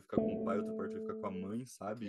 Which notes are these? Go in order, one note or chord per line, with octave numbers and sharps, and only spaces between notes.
A3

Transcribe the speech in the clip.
ficar com o pai, outra parte vai ficar com a mãe, sabe?